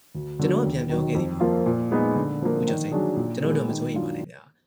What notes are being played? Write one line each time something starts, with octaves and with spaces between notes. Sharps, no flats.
D2
D3 F#3 B3
D#2
D#3 F#3
F2
F3 A#3 F4
A#2
G#3 B3 D#4 G#4
D3
F3 A#3
D#3
F#3 D4 G#4
A#2
G#3 B3
D#3
F#3 D4 F4